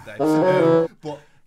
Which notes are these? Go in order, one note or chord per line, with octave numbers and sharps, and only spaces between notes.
C#3
D#3
F#3
E3